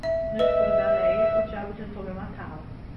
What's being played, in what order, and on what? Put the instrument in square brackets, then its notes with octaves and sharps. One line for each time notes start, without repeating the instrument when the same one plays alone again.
[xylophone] E5
[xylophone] B4 D#5 [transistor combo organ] E5